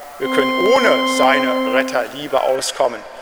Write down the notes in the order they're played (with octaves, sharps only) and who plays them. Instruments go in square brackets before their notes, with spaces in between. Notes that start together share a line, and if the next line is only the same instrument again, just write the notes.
[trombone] C4 [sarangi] C6